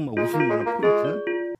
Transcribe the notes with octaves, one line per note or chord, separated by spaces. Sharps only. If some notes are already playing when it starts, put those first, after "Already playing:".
G#3 F4
A#3
F4
G#3
A#3 F4
G#3 G#4
D5
F4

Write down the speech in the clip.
막 웃을 만한 포인트는